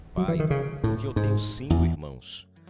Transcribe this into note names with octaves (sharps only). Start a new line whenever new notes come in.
F#3
E3
D#3
C#3
A2
G#2
E2